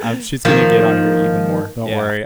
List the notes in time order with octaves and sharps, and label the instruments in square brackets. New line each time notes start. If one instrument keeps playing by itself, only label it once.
[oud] D#3 F3 A#3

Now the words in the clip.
i she's gonna get on here even more. Don't Yeah, worry.